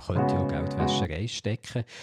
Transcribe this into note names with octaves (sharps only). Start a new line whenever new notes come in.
C#3 G#3 B3 F#4
C#3 G#3 B3 F#4